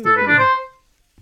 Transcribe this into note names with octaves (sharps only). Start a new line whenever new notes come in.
A4
B4
D4
C5